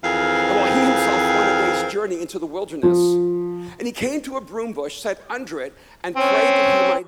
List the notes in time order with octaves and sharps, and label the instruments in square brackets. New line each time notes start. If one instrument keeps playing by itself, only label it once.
[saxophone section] F2 E3 C4 G#4 A#4 F5
[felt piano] F3
[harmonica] C4 C#4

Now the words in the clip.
And while he himself went a day's journey into the wilderness, and he came to a broom bush, sat under it, and prayed that he might